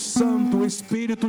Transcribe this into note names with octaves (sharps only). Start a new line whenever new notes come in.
B3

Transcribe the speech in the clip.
Santo, Espírito